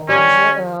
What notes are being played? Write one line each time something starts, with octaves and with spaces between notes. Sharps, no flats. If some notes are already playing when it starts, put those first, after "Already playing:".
Already playing: D#3
G3 C#4